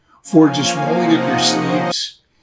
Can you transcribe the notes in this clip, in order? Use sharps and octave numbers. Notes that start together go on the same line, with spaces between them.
F3 A#3 C#4 F5 G#5
C3 F3 A#3 D#4 D#5 F#5
F3 A#3 C#4 C5 D#5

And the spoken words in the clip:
for just rolling up your sleeves,